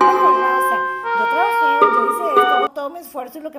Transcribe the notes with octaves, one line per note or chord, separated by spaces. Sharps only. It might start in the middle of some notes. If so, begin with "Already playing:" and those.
F#4 C5 G#5 C6
A#4
G#4
G#4 F#5